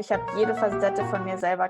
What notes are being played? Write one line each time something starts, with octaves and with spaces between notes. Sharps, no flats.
B1 A#4
C#5
A#2 A#3 F#5
E5
B1 G4
G4
A#2 A#3 F#4
F#4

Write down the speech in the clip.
ich habe jede Facette von mir selber